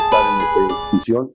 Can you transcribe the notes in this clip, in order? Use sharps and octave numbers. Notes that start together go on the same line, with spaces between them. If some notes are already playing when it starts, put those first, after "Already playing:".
Already playing: G#4 A5
B4
G#4
D5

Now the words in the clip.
estar en esta institución,